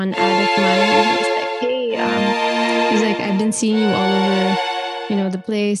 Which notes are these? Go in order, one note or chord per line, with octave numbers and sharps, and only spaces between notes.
F4 A4 C#5 F5 A5
A#3 F4 A#4 D#5 A5
F4 A#4 C#5 F#5 A5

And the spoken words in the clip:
an ad of mine and he was like, Hey, um, he's like, I've been seeing you all over, you know, the place.